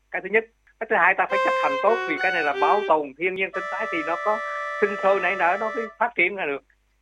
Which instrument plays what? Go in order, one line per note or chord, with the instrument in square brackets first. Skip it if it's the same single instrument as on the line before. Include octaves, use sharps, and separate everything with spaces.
[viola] C5
F#4
F#5
G4
[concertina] D5 E5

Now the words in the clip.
Cái thứ nhất. Cái thứ hai ta phải chấp hành tốt vì cái này là bảo tồn thiên nhiên sinh thái thì nó có sinh sôi nảy nở nó mới phát triển ra được.